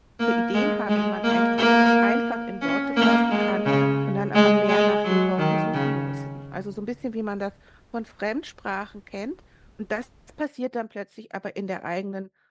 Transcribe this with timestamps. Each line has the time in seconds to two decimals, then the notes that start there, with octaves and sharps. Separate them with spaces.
0.19 A#3
0.54 G#3
0.89 G#3
1.24 A#3
1.57 A#3
2.61 C#4
2.96 A#3
3.31 G#3
3.65 C#3
4.35 G#3
4.68 G#3
5.04 F#3
5.38 D#3
5.73 C#3